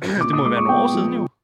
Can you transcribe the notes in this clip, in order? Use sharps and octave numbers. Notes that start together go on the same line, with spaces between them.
A#2 D6
D#6
G#3 D6
C#6
B3 G5
F3